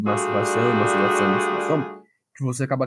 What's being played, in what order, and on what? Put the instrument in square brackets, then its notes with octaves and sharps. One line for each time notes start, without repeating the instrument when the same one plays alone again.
[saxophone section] G3 A3 D4 F4 F#4 G#4